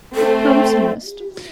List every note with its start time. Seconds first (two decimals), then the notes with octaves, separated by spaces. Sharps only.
0.15 A3 C4 A4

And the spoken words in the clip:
sich plumpsen lässt.